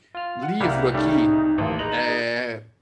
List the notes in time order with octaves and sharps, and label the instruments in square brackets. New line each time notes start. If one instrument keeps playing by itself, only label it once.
[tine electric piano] F4 F6
[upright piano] F#5
[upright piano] C2 [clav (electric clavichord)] G3 A#3 E4 [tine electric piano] F#5
[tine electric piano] C#3 [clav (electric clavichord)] G3 A3 [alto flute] D#4
[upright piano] A1 A5 [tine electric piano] D#2 A#3
[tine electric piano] D#4 B4 A#5 [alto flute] G#4 [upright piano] F#7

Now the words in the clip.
Livro aqui, é...